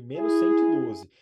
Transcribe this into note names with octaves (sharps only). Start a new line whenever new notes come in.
E4 G#4